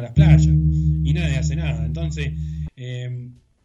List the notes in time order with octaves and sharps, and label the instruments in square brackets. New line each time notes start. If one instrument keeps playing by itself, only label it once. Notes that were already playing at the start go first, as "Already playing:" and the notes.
[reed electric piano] D2 D#3